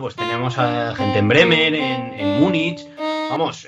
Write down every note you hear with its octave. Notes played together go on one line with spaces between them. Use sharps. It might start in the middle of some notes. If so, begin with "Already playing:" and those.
F4
D4
C4
A#3
C4
D4
D#4